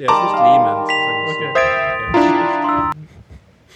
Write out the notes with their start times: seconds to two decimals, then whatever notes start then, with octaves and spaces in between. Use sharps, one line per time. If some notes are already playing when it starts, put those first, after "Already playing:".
0.08 D#3 G3 G#4 A5 A#5 C6 D6
0.34 F5
0.89 B6 F7
1.55 C5 E5 D#6 G#6 A6 D7
2.14 D4 E4 F4 A#5
2.64 C6 E6